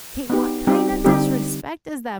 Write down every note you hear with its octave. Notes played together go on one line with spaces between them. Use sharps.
B3 D#4 G4
G3 C4 D#4 G4
D3 G3 C4 D#4 G4